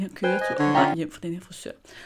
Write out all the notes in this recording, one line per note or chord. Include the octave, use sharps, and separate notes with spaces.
B4 C5 G5 G#5
D#5 G#5
D3 C#5
C#4 F4 G4 E5 A#5 C#6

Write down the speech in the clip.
her køretur på vej hjem fra den her frisør.